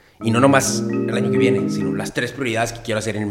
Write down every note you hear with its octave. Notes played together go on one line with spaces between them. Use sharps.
G#2 G#3
C#4 G4
A#2 G#3
C#4 G4
C3 G#3
C#4 G4
D#3 G#3
C#4 G4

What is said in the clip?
Y no nomás el año que viene, sino las tres prioridades que quiero hacer en